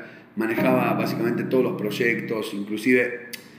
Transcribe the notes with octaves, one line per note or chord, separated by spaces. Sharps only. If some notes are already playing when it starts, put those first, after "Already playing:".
C3 E3 F#3 G3 C#4 D#4